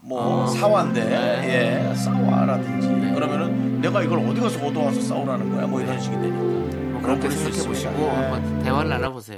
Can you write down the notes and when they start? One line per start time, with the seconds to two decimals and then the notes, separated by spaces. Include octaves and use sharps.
0.13 C3 F3 A3 C4 B4
0.53 C5
0.93 D5
1.33 E5
1.73 B2 G3 C4 F5
2.13 F5
2.53 D5
3.33 B2 A3 C4
3.73 B4
4.13 A4
4.93 C3 G3 B3
5.33 A4
5.72 G4
6.13 F4
6.53 E2 D3 G3 C4
6.92 G4
7.73 A4
8.12 F2 D3 A3 B4
8.53 B4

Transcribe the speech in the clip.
뭐, 어. 사와인데, 네. 예, 싸와라든지. 네. 그러면은 내가 이걸 어디 가서 얻어와서 싸우라는 거야. 뭐 이런 식이 되니까. 한번 그렇게 생각해. 보시고 예. 한번 대화를 나눠보세요.